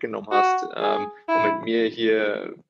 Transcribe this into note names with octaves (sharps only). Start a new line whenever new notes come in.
F#4
G#4
E4